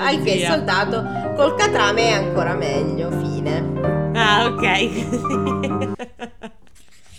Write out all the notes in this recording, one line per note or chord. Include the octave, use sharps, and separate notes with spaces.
D2 C3 D#3 G3
G2 D3 G3
F6
C2 B2 G3
G5
F5
G#2 G3 D#5
B4
F2 C3 F3 G#4
B4
G#4
D2 D3 F3 B4
C5
C5
C2 C3 D#3 G3 B4
G#4
D5
F2 D#3 G3 C5
G2 D3 F3
F2 D3 G3
C5
D#2 D#3 G3 D5
G2 D3 G3 F5
B5
D6
D#2 D#3 G3 D#6
G2 D#3 G3
D6
G2 D#3 G3 D#6
C6
D6
G#2 G3 D#6